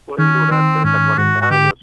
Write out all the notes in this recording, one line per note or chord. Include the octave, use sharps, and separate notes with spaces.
D#3 C#4
D#3 C4
G#2 C#4
G#2 F#4
F#4
D3 G4